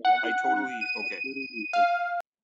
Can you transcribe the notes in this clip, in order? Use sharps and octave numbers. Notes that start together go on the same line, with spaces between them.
F#5
D#7
F5